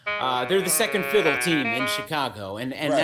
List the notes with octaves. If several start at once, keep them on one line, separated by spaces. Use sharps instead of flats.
G#3
A#2
B2
A#2
B2
E3
D#3
C#3
C#3
B2
B2
A#3
G#3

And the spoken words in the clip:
uh, they're the second fiddle team in Chicago, and and Right.